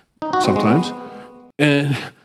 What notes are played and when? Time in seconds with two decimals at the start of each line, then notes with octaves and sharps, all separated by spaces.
0.22 D#4
0.33 F#4
0.45 C4
0.56 G#3
0.67 B3